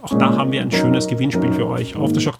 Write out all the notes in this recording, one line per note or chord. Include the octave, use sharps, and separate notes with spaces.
A#2 G#3 C#4
F#2 F#3 D#4 A#4
F#2 F#3 D#4 A#4
G#2 D#3 A#3